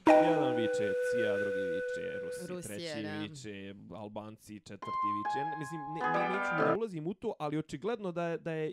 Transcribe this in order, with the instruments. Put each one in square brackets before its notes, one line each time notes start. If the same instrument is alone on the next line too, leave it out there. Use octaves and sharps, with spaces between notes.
[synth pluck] D#4 D#5 G5 [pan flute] B4
[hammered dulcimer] C6
G#5
B3 G#4
G3 G5
F5
A2 C3 D#5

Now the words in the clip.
Jedan viče Cija, drugi viče Rusi, Rusija, treći da. viče Albanci, četvrti viče. Mislim, ne, ne, neću ni da ulazim u to, ali očigledno da je, da je